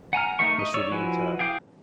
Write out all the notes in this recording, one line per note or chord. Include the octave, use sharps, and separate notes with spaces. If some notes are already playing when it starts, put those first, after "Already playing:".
F#5 G#5 A#5 F6
A3 D#4 A#4 E5 C#6
D#5
C#5 D5 C#6 E6
F3 E4 F#4 B4 G#5
G#4 F5 G5 D6